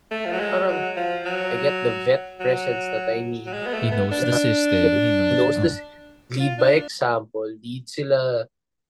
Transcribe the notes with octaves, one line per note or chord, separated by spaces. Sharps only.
A3
F3
F#3
G#3
F#3
F3
F#3
F#3
F#3
G#3
B3
A3
B3
D4
F4
D4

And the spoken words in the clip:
Parang, I get the vet presence that I need. He knows the system. He knows. Knows oh. this, lead by example, lead sila